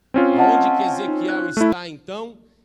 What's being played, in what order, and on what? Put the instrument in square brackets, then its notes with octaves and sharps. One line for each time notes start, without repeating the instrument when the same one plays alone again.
[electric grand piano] C4 C#4 F4
[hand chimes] D#5 F#5 A5
D#4
F#6
[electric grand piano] A3 E4